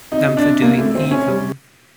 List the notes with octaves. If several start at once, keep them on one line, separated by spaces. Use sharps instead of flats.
C3 D#4
C3
D4
C3
C3 A#3
C3 A3
C3 C4
C3 C#4
G3